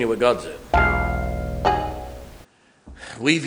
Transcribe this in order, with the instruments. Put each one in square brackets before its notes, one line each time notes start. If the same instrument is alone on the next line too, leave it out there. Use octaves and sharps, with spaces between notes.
[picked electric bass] E1 [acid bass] B1 [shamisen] G#3 A5 [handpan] F5
[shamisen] D#4 F#4 G#4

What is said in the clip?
you what God said. We've